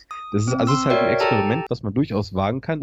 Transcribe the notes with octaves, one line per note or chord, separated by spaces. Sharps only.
D#6
C4
C6 E6
F#4 A#4 C#5 D5 E5 G5
G4 A4 G5 A5 A#5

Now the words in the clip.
das ist also ist halt ein Experiment, was man durchaus wagen kann.